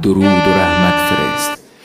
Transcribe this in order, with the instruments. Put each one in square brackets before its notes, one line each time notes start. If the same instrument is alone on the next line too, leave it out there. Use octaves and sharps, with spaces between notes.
[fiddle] D4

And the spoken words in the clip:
درود و رحمت فرست.